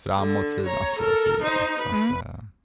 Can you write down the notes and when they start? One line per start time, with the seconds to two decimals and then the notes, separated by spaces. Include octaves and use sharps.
0.17 D3
0.66 C#5 A#5
0.99 A4 A#4
1.43 D#4 C5
1.78 B4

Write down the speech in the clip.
framåt, sidan så, och så vidare. Så att, Mm. eh,